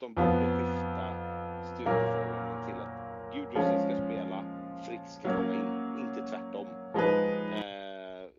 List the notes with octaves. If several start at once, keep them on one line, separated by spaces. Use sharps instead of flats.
F2 F3 B3 F4
A#2 F#3 A#3 F4 A#4
F3 G#3 C#4 F4
F#3 A#3 C#4
F3 G#3 D#4 G#4 B4